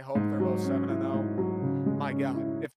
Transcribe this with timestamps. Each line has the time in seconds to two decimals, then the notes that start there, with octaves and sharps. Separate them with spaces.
0.15 G#2
0.40 F#3
0.64 C#4
0.89 E4
1.14 G#2
1.38 F#3
1.62 C#3
1.86 G#3
2.10 C#4
2.35 E4